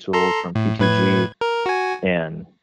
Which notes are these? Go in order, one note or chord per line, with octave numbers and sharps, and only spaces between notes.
A4 A#5 C6
A2
A2 B4 G#6
A#4
F#4 G#5